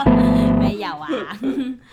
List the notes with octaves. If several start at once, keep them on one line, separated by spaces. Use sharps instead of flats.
G#1 F3 A3 B3